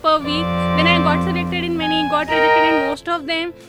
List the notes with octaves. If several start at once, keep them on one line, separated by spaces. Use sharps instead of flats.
F2 C4 D5
G#5
A#4 D#5 G5 A#5